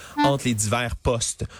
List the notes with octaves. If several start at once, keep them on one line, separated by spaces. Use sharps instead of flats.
D4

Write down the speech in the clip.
entre les divers postes